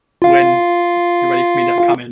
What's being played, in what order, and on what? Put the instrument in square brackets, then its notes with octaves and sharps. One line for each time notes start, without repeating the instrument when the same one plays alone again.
[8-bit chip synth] F4 F5